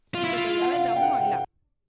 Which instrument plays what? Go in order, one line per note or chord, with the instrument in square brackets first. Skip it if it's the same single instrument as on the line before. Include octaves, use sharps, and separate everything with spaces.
[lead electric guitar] F4 [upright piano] F5
[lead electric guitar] E4
F4
[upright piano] F#5
F5
G5
F#5